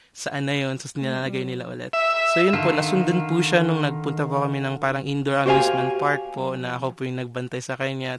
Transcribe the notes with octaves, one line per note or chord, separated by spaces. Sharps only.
E5
D3 D#3 F4
F#4 G4 C5 D5 F5 G#5